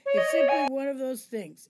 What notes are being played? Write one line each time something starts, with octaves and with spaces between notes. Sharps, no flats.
C#5
D#5
C#5
G#5